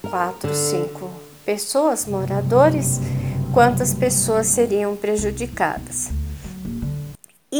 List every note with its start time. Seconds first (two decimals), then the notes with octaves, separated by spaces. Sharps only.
0.04 A#4
0.44 D3
2.01 F#1 G2 C3
5.18 C2
5.52 E3
5.77 B1
6.10 D2
6.44 F#3
6.65 D#1
6.82 D3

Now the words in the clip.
quatro, cinco pessoas, moradores, quantas pessoas seriam prejudicadas. E